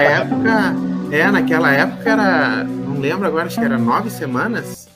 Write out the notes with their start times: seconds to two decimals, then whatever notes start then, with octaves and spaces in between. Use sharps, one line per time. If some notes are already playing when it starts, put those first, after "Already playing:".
Already playing: C#3 F#3 B3 D4 F#4
0.31 C4
1.24 C4
1.72 B2 F#3 B3
2.06 C#4
2.18 C4
3.57 A#3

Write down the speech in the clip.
época, é, naquela época era, não lembro agora, acho que era nove semanas,